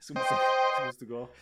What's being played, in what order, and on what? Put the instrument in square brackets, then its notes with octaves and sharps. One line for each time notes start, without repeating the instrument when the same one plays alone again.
[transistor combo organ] C5 D#5 G5